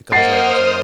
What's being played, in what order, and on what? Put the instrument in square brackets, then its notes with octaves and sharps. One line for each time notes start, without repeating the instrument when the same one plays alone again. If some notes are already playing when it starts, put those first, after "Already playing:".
[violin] A#3 D#5 [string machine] C5 D#6 F6 [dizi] F#5 [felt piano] A6 C7